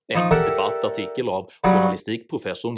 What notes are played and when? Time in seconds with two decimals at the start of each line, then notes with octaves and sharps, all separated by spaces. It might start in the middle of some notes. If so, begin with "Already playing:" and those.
0.15 F3 D#4 C#6
0.31 G4 A4 A#4 D5 E5 F#5
1.64 C#3 F#3 G3 F#4 C#5 C#6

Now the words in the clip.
en debattartikel av journalistikprofessorn